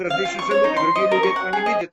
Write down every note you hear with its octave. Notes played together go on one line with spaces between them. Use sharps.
F5
F4
C#6
C#5
D#4
C6
D#5
A#4
C#6
F#5
G#4
D#5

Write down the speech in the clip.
различные события. Другие люди этого не видят,